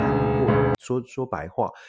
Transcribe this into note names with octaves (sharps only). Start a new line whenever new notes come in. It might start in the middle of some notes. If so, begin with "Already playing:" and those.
Already playing: E1 D2 C#3
E1 D2 C#3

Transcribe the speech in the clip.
它不过，说说白话，